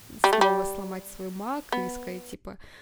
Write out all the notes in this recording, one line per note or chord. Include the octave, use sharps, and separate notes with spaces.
G3
A3
G3
B3